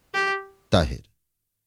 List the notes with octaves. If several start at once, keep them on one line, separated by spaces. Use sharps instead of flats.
G4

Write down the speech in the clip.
ताहिर,